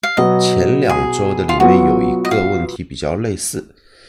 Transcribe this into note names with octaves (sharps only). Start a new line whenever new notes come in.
F5
B2 F#3 B3 D#5
G#4
F4
F#3 B3 F4 F#4
D#5
F5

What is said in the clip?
前两周的里面有一个问题比较类似。